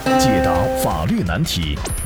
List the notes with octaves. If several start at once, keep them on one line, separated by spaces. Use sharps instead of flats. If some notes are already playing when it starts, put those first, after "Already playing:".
C4